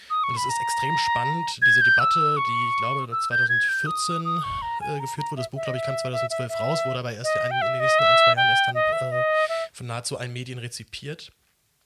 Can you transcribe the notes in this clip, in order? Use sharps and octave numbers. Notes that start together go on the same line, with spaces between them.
D#6
C#6
B5
A#5
G#6
G6
E6
C#6
E6
G6
G#6
G6
D#6
D#6
C#6
A#5
G#5
A#5
A#5
E5
E5
D#5
E5
E5
E5
E5
D#5
G5
E5
D#5
E5
G5
D#5
E5
D#5
E5